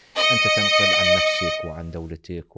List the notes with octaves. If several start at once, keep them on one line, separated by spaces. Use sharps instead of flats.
D#5 C#7